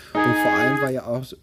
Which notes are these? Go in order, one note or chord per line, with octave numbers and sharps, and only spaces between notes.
D#4 G#4